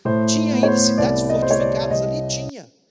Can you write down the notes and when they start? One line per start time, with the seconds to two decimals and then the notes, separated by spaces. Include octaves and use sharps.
0.05 A2 C5
0.52 B3
0.63 C#5
0.67 C5
0.98 C2 D5
1.29 D#5
1.42 G3 C5
1.51 C#5
1.60 D5
1.91 C2 D#5